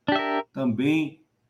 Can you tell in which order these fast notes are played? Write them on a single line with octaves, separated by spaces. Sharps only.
D4 G4 E5 A#4